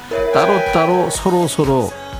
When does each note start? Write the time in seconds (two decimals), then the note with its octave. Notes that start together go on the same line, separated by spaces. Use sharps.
0.11 E4 A#4 C#5 E5
0.32 B4 G5 G#5